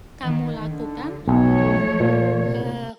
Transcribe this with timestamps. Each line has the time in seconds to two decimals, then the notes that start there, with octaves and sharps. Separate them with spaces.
0.22 D#3
0.70 D3
1.28 B1 F3 A3 C#5
2.00 A#2
2.46 C3